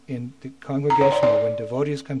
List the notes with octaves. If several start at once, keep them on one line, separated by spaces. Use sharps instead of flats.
A#5
C#5
D5
D5